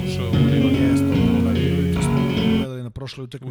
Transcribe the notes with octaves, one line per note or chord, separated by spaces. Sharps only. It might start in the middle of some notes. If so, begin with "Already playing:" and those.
Already playing: F#1 F#3
C#3 A#3
A#3
C4
F#1 C#4
F2 A#3
C#3 F3
F#1
F#3
F#3
F1 A3